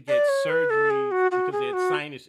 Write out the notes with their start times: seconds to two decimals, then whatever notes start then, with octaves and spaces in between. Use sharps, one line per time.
0.08 D5
0.29 C#5
0.50 B4
0.70 A4
0.90 G#4
1.11 F#4
1.31 F#4
1.52 G#4
1.73 F#4